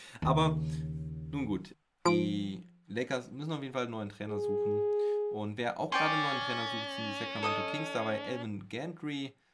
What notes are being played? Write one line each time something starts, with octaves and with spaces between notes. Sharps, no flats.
D#2 C#3
F3 D7
G#4
C#4 D5 G5 C6
A4 D#5 D#6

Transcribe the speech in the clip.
Aber nun gut, die Lakers müssen auf jeden Fall einen neuen Trainer suchen. Und wer auch gerade einen neuen Trainer sucht, sind die Sacramento Kings. Dabei Elvin Gantry,